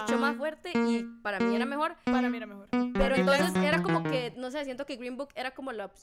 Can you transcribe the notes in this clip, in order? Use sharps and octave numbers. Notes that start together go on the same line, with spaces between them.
A#3
A#3
A#3
B3
B3
G3
F#3
F#3
F#3
F3
E3
D#3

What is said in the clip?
mucho más fuerte y para mí era mejor. Para mí era mejor. Pero entonces Black- era como que, no sé, siento que Green Book era como la...